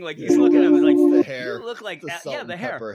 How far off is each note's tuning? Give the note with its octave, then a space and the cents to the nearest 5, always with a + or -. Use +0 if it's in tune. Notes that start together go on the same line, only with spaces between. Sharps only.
D4 +0 F4 +30